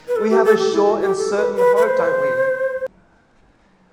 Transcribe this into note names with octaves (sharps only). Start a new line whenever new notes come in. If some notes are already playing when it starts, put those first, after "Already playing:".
B4
A4
G4
A4
G4
E4
F#4
G4
A4
B4
B4
B4
C5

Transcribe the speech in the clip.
We have a sure and certain hope, don't we?